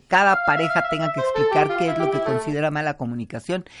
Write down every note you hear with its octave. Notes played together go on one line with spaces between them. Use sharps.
F5
F5
E5
F5
E5
E5
C5
A4
G4
F4
E4
G4
E4
A3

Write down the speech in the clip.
cada pareja tenga que explicar qué es lo que considera mala comunicación.